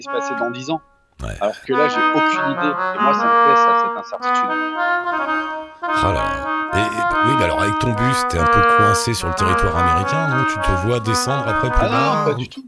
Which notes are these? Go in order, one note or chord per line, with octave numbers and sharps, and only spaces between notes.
C#4
B3
D#4
D#4
F#3
F3
F#3
G#3
A#3
B3
D#4
F4
F4
D#4
C#4
D#4
F4
D#4
C#4
D#4
F4
F4
D#4
D#4
B3
A#3
F#3
G#3
A#3
B3
C#4
D#4
C#4
B3
C#4
D#4
B3
A#3
G#3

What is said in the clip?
se passer dans dix ans. Ouais. Alors que là, j'ai aucune idée. Et moi, ça me plaît, ça, cette incertitude. Ah là là. Et, et, bah, oui, mais alors avec ton bus, t'es un peu coincé sur le territoire américain, non? Tu te vois descendre après plus Ah bas non, pas du tout.